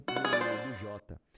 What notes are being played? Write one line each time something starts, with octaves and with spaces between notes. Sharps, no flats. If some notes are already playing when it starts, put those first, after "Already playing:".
F#4
F#5
G#4
D5
C5